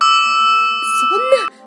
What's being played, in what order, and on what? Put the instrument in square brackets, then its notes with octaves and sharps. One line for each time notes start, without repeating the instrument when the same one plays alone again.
[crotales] D6 E6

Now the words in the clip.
そんな、